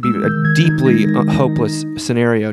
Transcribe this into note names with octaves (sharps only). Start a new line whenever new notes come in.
G#3 E6
D#3 G6
D#3 G#6
D#4 G#6
G#3 A#6
D#3
D#3
D#4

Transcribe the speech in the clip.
be a deeply uh, hopeless scenario